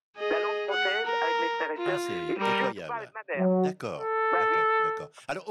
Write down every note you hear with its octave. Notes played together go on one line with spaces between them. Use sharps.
G#4 D#5
F#5
A#4
F4
G3 A#4
F#3
A4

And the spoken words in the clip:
la langue française avec mes frères et sœurs. Ah, c'est incroyable. Pas avec ma mère. D'accord. Bah d'accord, d'accord. Alors